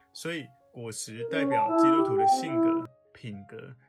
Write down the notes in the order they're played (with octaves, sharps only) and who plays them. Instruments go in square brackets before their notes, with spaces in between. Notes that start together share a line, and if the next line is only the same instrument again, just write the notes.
[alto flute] A#4
C#4
A5
E4
G4
G5
C4
E4